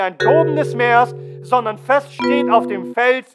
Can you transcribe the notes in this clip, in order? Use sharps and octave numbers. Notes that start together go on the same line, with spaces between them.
C#3 F#4 G#4 A#4
B3 F4 B4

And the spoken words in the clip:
ein tobendes Meer, sondern fest steht auf dem Fels